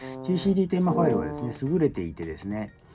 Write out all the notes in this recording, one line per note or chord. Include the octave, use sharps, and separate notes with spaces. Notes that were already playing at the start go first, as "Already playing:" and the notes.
Already playing: C3
G2 D3 D#3 G3 A#3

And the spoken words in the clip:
TCD テーマファイルはですね、優れていてですね、